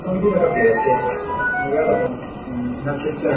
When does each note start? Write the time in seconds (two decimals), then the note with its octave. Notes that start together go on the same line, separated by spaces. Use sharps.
0.23 C6
0.38 F5
0.55 A#6
0.76 A5
0.91 B4
1.10 G#4
1.27 B5
1.39 F#6
1.53 F#5
1.70 F5
1.90 B4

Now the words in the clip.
sono riuscito a capire se è un'accezione